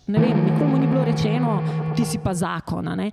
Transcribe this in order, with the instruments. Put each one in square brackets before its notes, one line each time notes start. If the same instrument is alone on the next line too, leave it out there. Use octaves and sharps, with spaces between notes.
[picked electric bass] D#3 E3 G3 A3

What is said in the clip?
ne vem, nikoli mu ni bilo rečeno, ti si pa zakon.